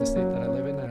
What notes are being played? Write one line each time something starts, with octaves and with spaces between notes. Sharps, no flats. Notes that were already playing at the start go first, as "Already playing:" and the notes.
Already playing: A#3 C#4
F#3
C#4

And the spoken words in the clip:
the state that I live in, and